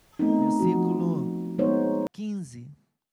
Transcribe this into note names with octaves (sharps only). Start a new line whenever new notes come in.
A3 B3 C4 D#4
F3 F#4
G#3 B3 D#4 C5 C#5